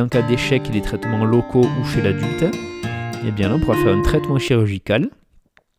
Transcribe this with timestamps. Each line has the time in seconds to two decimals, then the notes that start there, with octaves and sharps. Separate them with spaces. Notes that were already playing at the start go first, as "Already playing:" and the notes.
0.13 D3 D4
0.42 G3
0.73 G3
1.03 C4 D4
1.33 C4
1.63 D3
1.93 A#3
2.23 F4
2.53 F4
2.83 A#2
3.13 A#2
3.43 D#4
3.73 D3 F4
4.04 D3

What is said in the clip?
en cas d'échec des traitements locaux ou chez l'adulte, eh bien là, on pourra faire un traitement chirurgical.